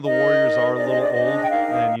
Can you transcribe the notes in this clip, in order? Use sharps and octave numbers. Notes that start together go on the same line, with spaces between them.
D#4 A#4 D#5
D#4 A#4
D4 G#4 C5 D5
D#5
D5
D4 G#4 C5 D#5
G5
D#4 A#4 F5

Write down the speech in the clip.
the Warriors are a little old and, you